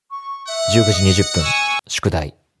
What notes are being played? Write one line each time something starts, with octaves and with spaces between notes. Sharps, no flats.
C#6
E5 F#5
D#5
G#5 C#6 E6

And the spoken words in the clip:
19時20分、宿題。